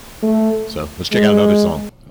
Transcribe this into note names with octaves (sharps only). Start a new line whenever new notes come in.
A3
G#3